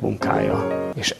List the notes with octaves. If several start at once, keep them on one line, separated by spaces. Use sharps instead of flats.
F#2 C#3 F#3 C5
G#4
A#4
C#5
D#5